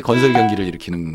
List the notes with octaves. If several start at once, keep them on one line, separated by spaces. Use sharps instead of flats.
E4
F#5